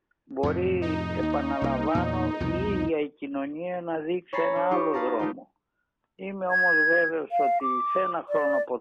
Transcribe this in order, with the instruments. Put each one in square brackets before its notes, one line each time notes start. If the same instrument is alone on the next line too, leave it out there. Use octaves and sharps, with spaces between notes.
[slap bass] F2 A2 C3
[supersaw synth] D#4
[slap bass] D#2
C2 G3 A#3
E2 A#2
C2 F2 B2
[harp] C#5 G#5 A#5 B5 A6 C7
D4
D#4 F4 G4 C#6
B4 F5 A5 A#5
A3 D#4 F4 G4
[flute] G#6
F5
D6
D5